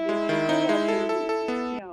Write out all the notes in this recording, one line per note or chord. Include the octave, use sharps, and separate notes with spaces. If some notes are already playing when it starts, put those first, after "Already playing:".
Already playing: E4
G#3
D#3
D#4
G#3
A4
A4
A4
B3